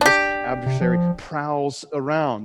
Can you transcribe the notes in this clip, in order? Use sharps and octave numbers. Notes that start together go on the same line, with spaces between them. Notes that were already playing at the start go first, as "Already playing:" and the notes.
D4 G4
C3
F3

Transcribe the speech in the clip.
This adversary prowls around.